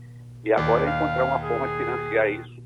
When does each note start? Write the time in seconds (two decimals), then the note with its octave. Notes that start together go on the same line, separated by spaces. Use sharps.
0.57 D#2 D5
0.87 F5
1.44 G#4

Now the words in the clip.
e agora é encontrar uma forma de financiar isso,